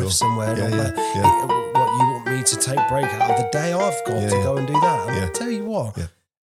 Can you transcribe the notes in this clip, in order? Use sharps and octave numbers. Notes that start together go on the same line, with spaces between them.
G#4 B5
E4
E4
A4
F4 A#5
A#4 B5
B4 A#5
B5
G#4 A#5
G4
E4
B4 A5
G4 G#5
G5
A#4 F#5
G4
A#4 F5
F#4
B4
G#4
B5
A#4 A#5
G4
A#4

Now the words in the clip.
breath somewhere? And Yeah, all yeah, that? yeah. It- what you want me to take break out of the day I've got to go and do that? And. I'll tell you what,